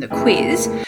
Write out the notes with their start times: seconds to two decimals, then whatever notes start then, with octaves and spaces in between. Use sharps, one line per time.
0.10 F2 C#3 E3
0.24 A#3
0.36 A3